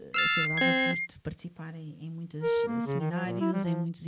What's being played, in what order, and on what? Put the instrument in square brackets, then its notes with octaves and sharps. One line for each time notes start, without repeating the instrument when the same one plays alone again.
[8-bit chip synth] E6 F6 A6 [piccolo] C7
[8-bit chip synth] C4 G#6
[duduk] A#4
A#3
C#3
D#3
F3
A#2
E4
G3
F3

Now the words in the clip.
acabava por participar em, em muitos eh, seminários, em muitos